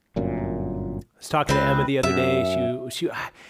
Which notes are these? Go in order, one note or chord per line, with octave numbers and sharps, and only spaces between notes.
G1 F#2 A#2
C#2 C4 B4
F#2 E5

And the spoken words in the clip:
I was talking to Emma the other day. She, she,